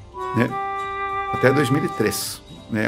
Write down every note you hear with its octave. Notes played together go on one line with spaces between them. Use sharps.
F#4 B5
G4 G5 D6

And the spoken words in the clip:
né? Até 2003, né?